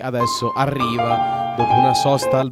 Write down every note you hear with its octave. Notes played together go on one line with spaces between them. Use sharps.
C6
D6
F5
G5
G#5
G5
C5